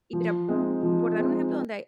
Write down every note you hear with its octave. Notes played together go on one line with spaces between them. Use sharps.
F3
G#3 C4 D#4
F3
G#3 C4 D#4